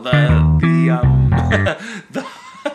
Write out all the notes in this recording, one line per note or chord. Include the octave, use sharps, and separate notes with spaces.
D3
D#2
E3
C2
E1
G2